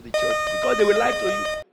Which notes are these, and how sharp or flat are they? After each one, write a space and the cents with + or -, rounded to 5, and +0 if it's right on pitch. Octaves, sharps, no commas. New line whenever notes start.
D#5 -25